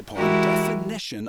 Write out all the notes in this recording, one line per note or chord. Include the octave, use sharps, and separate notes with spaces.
E3 G#3 E4 F#4 G4 A#4